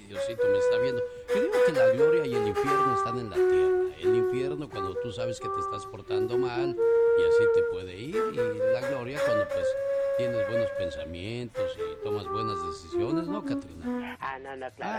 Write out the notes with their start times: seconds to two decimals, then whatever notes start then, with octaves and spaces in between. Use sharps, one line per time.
0.15 C#5
0.38 B4
1.29 B4
1.52 B4
1.74 C5
1.98 A#4
2.31 G#4
2.54 G#4
2.65 G4
3.34 F#4
4.03 F#4
4.71 G4
4.94 B4
5.17 C5
5.39 G4
6.08 F#4
6.30 F#4
6.54 F4
6.76 A#4
8.13 A4
8.36 B4
8.58 C5
8.81 C#5
9.17 C#5
9.26 D5
9.50 C#5
9.61 C5
9.71 C#5
11.55 C5
11.77 A4
12.00 G#4
12.23 G4
12.91 F4
13.08 E4
13.26 D4
13.43 C#4
13.82 B3